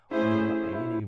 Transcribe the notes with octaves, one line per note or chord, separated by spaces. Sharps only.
A3 C#4 E4 G#4 C5
E4